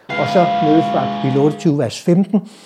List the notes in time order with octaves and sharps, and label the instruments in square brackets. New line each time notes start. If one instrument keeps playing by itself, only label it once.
[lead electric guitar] G#3 B4 [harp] F5